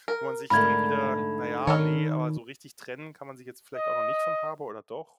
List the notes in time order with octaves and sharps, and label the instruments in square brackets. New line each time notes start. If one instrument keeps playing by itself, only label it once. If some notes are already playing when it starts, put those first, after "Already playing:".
[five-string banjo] A#4
[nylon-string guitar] G#2 D3 A3 [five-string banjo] A#4 [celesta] B5 G#6
[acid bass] D#3 [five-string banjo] A4 A#4 C#5
[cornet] D#5